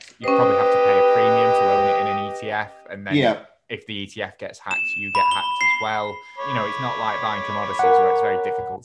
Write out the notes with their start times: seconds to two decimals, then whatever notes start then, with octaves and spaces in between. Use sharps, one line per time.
0.24 C#4 G4 B4 C5 D#5
4.71 E7
5.15 B5
5.31 G7
5.61 C7
6.38 C#5 B5 D6
7.79 A#4 F#5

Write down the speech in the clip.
to, you'd, probably have to pay a premium to own it in an ETF, and then yeah. if the ETF gets hacked, you get hacked as well. You know, it's not like buying commodities where it's very difficult